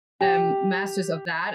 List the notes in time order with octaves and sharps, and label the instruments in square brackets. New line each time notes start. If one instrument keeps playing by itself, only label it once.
[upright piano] G4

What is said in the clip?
um, masters of that.